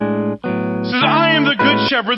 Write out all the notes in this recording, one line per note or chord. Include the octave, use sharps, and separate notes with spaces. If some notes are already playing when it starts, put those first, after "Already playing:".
Already playing: A2 G#3 D4 G#4
A2 F#3 B3
D3 A3 E4 A4
A2 G#3 C#4 F#4 B4